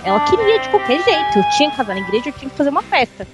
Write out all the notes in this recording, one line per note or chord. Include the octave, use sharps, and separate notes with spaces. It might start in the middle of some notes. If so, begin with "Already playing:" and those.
D4
C4
G4
G#5
B5